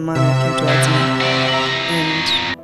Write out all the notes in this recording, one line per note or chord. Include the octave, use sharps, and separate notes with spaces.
C3 E5 E6
D2
F#4 D5
F2 A#5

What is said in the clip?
man walking towards me, and